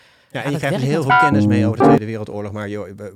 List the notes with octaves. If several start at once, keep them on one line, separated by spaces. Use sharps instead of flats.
F#5 B5 F6
G#2
D3 A#3 C#4 G4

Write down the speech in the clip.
Ja, en je krijgt heel veel kennis mee over de Tweede Wereldoorlog, maar joh, we,